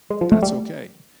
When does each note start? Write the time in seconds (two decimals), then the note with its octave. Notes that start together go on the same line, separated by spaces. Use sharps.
0.10 G#3
0.21 F3
0.32 A3
0.42 G3